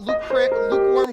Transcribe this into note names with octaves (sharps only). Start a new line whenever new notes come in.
D#5
C5
A#4
G4